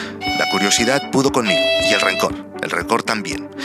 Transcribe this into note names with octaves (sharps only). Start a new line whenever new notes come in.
F#5
E5